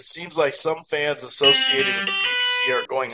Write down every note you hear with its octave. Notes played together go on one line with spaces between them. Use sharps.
C4
G3
G4
B4